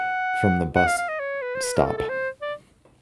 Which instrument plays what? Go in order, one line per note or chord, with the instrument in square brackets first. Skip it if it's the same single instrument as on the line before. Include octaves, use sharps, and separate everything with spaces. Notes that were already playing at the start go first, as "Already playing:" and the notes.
Already playing: [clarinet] F#5
F#5
F5
F5
D#5
C#5
B4
C5
B4
A#4
A4
A4
C5
D5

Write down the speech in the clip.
from the bus stop.